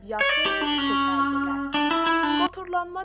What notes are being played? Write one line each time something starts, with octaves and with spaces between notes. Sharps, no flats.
C#5
D5
G4
D4
C#4
D4
E4
E4
D4